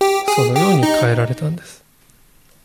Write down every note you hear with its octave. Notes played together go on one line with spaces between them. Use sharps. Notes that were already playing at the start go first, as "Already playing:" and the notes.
G4
G#4
G4
D#4